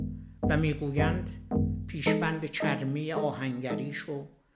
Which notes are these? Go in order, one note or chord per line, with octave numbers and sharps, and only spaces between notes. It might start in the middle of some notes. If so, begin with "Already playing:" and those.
Already playing: G#1 F#2 D#3 G#3 B3
G#1 F#2 D#3 G#3 B3
G#1 F#2 D#3 G#3 B3
G#1 F#2 D#3 G#3 B3
E3 G#3 D#4 A4 D#5
E3 G#3 D#4 A4 D#5
E3 G#3 D#4 A4 D#5
E3 G#3 D#4 A4 D#5